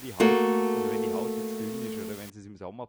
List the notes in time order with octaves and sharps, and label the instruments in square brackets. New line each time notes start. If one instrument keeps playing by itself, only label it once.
[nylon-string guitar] A3 A#3 F#4